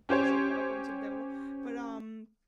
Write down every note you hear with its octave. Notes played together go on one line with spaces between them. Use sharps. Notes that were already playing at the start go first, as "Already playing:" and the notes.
C#4 G4 C5 C#5